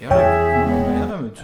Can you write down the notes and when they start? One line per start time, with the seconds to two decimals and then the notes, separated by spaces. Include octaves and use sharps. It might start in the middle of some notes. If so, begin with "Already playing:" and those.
0.11 E2 G#4 C#5 E5 G5
0.67 G#3 B3